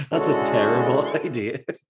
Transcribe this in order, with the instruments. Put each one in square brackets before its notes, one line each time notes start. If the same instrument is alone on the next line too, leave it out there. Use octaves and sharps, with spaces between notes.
[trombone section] D3 G#3 C#4 E4 F#4 A4